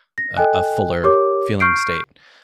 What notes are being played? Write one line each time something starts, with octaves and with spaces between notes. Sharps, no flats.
A#6
A4 D#5 G5 G#5 F#6
G4 A#4 C#5 D6
C#6 F6 G6 C7 D7